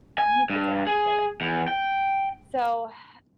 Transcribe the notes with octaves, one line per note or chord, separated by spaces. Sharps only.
G#5
G2
G#4
E2
G5